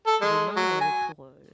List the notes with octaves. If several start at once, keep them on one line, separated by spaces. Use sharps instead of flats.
A4
G#3
F#3
G#5